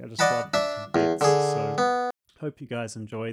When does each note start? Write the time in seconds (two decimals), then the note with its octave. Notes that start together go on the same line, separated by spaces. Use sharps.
0.19 D5 D#5 F#5 A5 B5
0.54 D4 E5
0.95 E2
1.21 D3 G#4
1.78 B3